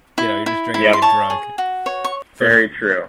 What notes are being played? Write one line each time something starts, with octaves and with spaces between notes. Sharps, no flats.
E4
E4
E4
C6
C#5 A5 C#6
G#4
F#4
C#5
C#6